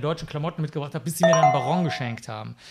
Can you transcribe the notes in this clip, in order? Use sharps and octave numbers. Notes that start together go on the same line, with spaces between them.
E5
C6
F#5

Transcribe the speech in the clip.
deutschen Klamotten mitgebracht habe, bis sie mir dann einen Baron geschenkt haben.